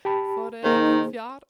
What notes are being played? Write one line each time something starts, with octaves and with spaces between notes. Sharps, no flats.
G4 A5 B5
D#3 A#3 D#4 G#4 C5